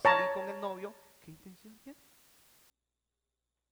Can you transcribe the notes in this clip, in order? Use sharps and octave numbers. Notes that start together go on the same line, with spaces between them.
C#5 A5 A#5